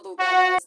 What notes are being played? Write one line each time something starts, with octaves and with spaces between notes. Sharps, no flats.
F#4